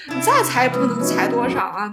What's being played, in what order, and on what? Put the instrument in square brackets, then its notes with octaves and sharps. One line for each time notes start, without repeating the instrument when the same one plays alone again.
[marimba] C3 E6 [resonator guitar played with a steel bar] D4 E4
[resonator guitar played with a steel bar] E3
[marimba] F3 G#3 A#3 [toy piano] B4 [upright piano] D#6
[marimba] C4 F#4 E5 [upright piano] C#4 D#4
[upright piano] F#1 F2 B2 [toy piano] C#5